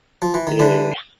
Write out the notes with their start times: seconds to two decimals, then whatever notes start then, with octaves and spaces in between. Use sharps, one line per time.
0.22 F3
0.34 E3
0.47 D#3
0.59 D3 E3